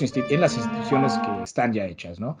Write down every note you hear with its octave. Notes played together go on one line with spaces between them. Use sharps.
D2 D5
C#2 A#2 A3 A#3
F5 G5 C#6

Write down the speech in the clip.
en las instituciones que están ya hechas, ¿no?